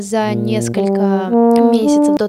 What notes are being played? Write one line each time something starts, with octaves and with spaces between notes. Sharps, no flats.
A#2
G3
A#3
D4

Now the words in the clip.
за несколько месяцев до